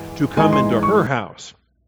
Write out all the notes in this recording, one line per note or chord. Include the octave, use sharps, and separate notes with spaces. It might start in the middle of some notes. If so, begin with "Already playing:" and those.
Already playing: G#2 E3
G#2 E3 G#3 D#4 G#5
C6
C#6